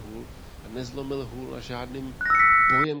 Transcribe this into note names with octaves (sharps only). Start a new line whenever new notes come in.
E6 F#6 A#6 B6 C#7